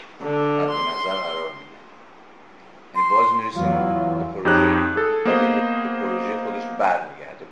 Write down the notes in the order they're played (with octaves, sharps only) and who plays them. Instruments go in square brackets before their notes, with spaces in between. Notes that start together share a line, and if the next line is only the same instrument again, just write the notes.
[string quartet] D3
C6
[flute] C6
[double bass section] E2 E3 F#3 [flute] F4
[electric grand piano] F2 D#4 G4 G#4 C#5 F#6
G#4 A4
A#3 B3 G#4 C5 D#5